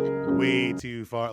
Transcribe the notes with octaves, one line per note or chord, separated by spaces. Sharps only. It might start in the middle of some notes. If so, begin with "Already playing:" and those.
Already playing: C#2 C#3 F#3 G#4 A#4
C#2 C#3 F#3